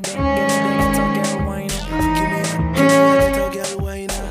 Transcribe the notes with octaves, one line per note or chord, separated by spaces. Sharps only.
G#2 D#3 C#4
A2 E3 D#4
C#4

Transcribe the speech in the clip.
the, give me the ghetto girl wine. Give me a, give me a ghetto girl wine.